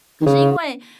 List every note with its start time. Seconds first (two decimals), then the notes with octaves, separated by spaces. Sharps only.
0.21 D#3
0.26 C#3